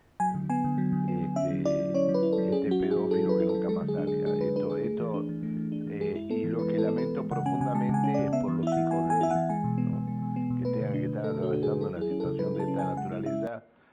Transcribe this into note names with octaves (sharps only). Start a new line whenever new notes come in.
F#3 G#5
D3
B3 G#5
D3
F#3
D3
B3
D3
C#4 E5
F#3
E4 D5
F#3
C#4 C#5
F#3
B4
E4
A4
F#3
C#4 G#4
F#3 F#4
E4
G#4
F#3
C#4 A4
F#3 B4
E4
A4
F#3
G#3 A4
D3
G#4
D4
G#4
D3
G#3 G#4
D3 B4
D4 B4
D3 G#4
A3
E3
D4
E3
A3
E3
D4
E3
G#3 G#4
E4
B3 A4
E3
G#3 B4
E4 A4
B3
B4
E3
G#3
C#3 F#5
C#4 G#5
C#3 G#5
G#3 A5
C#3 G#5
C#4
D5
C#3
B3 E5
E3
E4 E5
F#5
E3
B3 G#5
E3 G#5
E4 E5
F#5
E3
G#3 G#5
B2
B3
B2
G#3
B2
B3
B2
A3 B4
D3
D4
D3
A3 A4
D3
F#4
D4
G#4
D3
F#3 A4
E4 G#4
C#4
A4
C#3
F#3 B4
E4 A5
C#4
G#5
C#3
G#3 F#5
E4
C#4 E5